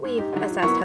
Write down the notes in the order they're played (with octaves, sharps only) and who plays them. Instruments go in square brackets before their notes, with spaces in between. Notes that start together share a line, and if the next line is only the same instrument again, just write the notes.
[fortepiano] G#2
[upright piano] D#4 G4
[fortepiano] D3 F#3
[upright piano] F4
[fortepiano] F#3 [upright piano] B3 E4 A#4 [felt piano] C#6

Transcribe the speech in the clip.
we've assessed how